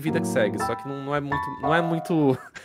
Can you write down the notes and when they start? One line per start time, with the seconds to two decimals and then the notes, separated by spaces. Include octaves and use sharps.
0.07 A2 F#3 A#3
0.60 G5 B5 E6 A6
1.32 A5 B5 C#6 A6
1.63 D#5 F5 F#5 B5 C#6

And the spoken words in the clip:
vida que segue. Só que não, não é muito. Não é muito.